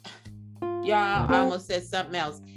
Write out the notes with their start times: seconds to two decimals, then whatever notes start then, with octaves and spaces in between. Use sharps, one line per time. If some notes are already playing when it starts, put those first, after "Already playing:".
0.62 F4
1.15 D2 A#2
1.29 C4 A4 C5 C#5 F#5 G5